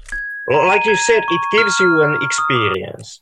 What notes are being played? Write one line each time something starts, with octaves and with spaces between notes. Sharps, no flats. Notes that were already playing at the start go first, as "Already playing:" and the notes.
G#6
A#5
D#7
G#6
C#6
F6
F6
D#6
D6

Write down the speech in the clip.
Like you said, it gives you an experience.